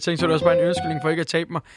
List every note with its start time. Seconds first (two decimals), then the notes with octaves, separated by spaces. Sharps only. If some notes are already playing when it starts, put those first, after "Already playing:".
0.19 C3
0.41 C5
0.76 F#5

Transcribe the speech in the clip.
tænker, så er det også bare en undskyldning for ikke at tabe mig.